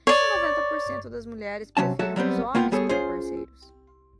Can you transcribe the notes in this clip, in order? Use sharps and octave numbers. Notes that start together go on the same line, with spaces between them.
C#5 D5
C3 F#3 C#4 A5
F#3 F#4 A4 E5
F#3 G3 B3 C4
A#3 B3 F4 G5
G3 B3 G#4 A4 C#5
C#4 F4 G#4 C5